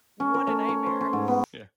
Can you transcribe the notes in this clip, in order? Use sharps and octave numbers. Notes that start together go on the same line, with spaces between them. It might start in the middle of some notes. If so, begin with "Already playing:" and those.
C#4
A#4
A3
C#5
C5
C#4
G#2
B3